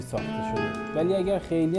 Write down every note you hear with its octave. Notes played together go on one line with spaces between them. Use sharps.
A3
G#4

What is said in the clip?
ساخته شده. ولی اگر خیلی